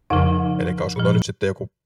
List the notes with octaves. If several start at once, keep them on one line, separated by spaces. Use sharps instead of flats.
F2 C#3 F3 D#4
A#2 F3